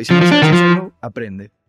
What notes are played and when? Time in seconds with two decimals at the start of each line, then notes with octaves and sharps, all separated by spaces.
0.11 F3
0.21 F3
0.31 D4
0.42 D#3
0.52 F3